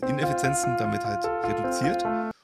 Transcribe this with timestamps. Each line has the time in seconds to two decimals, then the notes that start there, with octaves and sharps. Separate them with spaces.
0.02 C4
0.23 F4
0.44 F4
0.64 F4
0.84 F4
1.05 F4
1.24 A4
1.44 F4
1.64 C4
1.84 F4
2.05 A3